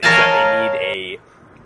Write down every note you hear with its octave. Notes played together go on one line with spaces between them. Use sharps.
A#4 C#5 D#5 F5 G#5 A5